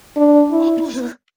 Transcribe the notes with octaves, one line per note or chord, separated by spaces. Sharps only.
D4
E4